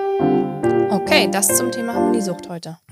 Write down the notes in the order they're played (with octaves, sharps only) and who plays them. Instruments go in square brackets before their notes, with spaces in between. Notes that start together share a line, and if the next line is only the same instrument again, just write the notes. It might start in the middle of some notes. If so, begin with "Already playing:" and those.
Already playing: [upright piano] G4
[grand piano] D3 G3 C4 F4
[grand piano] A#2 [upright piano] G4
[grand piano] G3 D4 F4
[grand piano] A#2 [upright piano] C5
[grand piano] G3 D4 F4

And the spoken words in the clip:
Okay, das zum Thema Harmoniesucht heute.